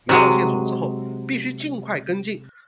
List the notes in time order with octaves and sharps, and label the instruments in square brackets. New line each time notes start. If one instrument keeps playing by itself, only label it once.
[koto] C3 F#3 G#3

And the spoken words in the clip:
拿到线索之后，必须尽快跟进，